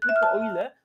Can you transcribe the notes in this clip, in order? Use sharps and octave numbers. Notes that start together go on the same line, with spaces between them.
F#6
E5
F6
A5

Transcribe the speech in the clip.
tylko o ile